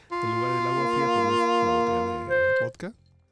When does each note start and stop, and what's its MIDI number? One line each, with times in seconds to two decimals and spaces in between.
0.12 2.39 65
0.78 2.27 58
2.30 2.65 72